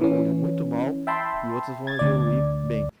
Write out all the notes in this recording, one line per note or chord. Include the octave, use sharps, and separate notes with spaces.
E3 C#4
E5 G5 A5 B5 C6
G#6 A6
D2 D5